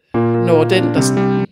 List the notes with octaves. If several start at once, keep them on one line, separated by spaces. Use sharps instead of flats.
A#2 A#3
A#3
A#3
D4
C3 G3
G3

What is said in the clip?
når den, der